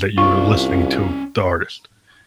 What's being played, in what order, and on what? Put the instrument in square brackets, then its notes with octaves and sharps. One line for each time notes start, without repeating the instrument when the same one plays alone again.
[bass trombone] C2 [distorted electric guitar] C#4 D5 [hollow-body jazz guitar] F4 [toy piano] C#6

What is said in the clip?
that you are listening to the artist.